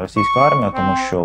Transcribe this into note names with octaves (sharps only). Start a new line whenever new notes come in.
C#6
C4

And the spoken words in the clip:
російська армія, тому що